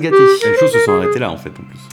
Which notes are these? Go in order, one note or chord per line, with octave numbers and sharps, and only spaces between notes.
G4
A#4
C5
A#4
G#4
G#4